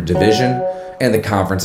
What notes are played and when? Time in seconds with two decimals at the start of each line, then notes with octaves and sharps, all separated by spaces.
0.15 F#3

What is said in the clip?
division and the conference